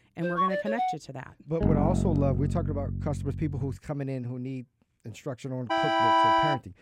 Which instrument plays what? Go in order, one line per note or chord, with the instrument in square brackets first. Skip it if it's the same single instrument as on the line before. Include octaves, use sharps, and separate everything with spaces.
[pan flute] C5
C#6
D5
C#5
F#5
[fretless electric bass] F#1 C2 G#3
[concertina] E4 G5 B5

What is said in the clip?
And we're going to connect you to that. But what I also love, we're talking about customers, people who's coming in who need instruction on cookbooks or parenting.